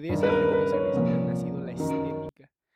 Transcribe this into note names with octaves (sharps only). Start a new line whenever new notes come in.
G2 D#3
B4
A#4
B4
C#5
C2 A#2 F3
F#2 D#3